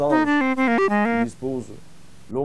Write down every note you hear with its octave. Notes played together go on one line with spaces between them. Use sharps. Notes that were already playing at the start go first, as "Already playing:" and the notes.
D#4
D4
C4
C4
A#3
G4
G#3
A#3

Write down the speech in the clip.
anges, tu disposes l'eau